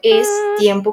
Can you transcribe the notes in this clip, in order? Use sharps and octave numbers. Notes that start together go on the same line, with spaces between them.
G#4